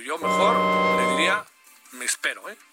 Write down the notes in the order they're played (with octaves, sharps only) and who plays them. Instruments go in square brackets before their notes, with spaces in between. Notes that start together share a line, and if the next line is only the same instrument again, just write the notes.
[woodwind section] G2 B2 D#3 F#3 C6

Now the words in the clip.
Yo mejor le diría, me espero, ¿eh?